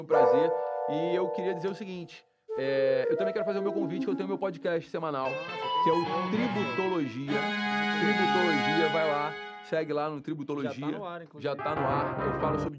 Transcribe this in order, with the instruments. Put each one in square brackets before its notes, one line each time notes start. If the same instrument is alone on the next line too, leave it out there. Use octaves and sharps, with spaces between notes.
[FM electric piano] A#4 B4 D5 F5 F#5 A5
[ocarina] A4
G#4
B4
A#4
E5
G4
E4
C#4
C4
C#4
[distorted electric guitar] C5
A4
B5
G#5
F#3
A#2
E4
[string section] G#3 G#4 F#5
[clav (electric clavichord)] G4 G#4 E5 G#5
C#3 E4 F4 G4 B4
C3 C4 C#4 D#4 F4
C#2 G3 C4 D#5
C#2 G2 D3 A#4 D#5